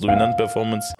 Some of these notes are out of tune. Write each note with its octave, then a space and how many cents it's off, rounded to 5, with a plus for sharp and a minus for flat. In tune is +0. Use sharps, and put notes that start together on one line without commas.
F5 +0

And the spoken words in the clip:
dominanten Performance.